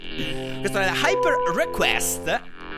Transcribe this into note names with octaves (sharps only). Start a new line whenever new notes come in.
C3
B4
F2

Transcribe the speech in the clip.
Questa è la Hyper Request.